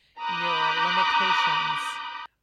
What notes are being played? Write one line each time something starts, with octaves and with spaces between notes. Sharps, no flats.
A#5 B5 D6 D#6 F#6 G6